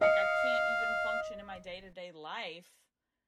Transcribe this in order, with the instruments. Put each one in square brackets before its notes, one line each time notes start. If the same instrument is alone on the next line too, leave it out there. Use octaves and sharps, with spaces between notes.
[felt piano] D#5 C#7 [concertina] F5